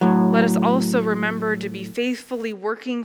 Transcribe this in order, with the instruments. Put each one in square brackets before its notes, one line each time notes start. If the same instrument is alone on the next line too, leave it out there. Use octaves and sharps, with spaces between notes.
[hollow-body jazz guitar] A2 F#3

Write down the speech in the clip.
Let us also remember to be faithfully working